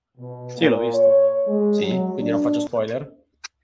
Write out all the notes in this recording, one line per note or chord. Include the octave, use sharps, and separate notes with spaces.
B2
A#2
C#5
G#3
F#3
D4